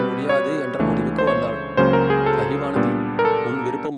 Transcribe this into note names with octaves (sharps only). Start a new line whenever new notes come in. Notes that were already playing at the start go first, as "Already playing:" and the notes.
Already playing: B2 G3 C4 B4
C#5
C#2 C#3 E3 A3 D4
C5
C#5
C#2 C#3 F#3 A#3 C#4 C5
A#4
G#4
A4
A#2 G3 B3 D4
A#4
A4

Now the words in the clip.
முடியாது என்ற முடிவுக்கு வந்தாள். சரி வானதி உன் விருப்பம்